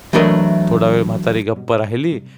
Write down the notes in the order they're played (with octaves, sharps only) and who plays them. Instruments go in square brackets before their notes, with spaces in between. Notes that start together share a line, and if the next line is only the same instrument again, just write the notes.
[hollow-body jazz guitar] E3 F#3 A3 D4 A#4 D#5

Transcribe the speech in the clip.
थोडा वेळ म्हातारी गप्प राहिली